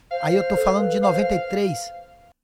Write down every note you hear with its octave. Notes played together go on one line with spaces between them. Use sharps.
C5 F5
A4
B4
C5 F5